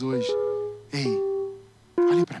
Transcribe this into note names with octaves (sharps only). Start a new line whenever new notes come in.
B4
G#4
G4
F4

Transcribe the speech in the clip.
hoje: ei, olhem para